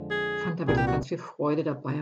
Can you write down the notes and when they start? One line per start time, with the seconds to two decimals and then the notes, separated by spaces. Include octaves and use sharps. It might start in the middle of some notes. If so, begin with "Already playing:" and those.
Already playing: F2 D3 F3 G#3
0.11 G#4
0.67 C2 A#2 G3 B3 G#4
0.77 G4
0.87 F#4